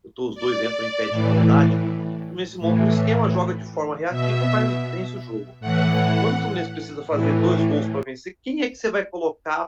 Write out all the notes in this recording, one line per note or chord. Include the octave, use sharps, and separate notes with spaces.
D5
A2 E3
A2 E3
B2 E5
A2 E3 F#5
A2 E3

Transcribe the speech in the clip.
Os dois entram em pé de igualdade. O Fluminense monta um esquema, joga de forma reativa, faz vence o jogo. Quando o Fluminense precisa fazer dois gols para vencer, quem é que você vai colocar